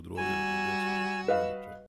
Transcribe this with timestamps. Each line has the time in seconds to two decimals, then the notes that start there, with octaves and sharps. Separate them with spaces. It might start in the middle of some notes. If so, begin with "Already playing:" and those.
0.18 G3 F#4 G#5 E6
1.28 B4 D#5 F5